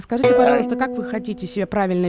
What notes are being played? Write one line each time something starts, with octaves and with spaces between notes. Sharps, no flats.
B3